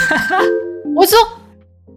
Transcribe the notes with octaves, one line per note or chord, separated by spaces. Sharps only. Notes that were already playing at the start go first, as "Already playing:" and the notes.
Already playing: G6
F4 A4 C5
D4